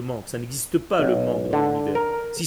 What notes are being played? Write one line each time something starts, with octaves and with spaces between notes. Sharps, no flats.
B1
D3
A#4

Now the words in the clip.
manque. Ça n'existe pas le manque dans l'univers. Si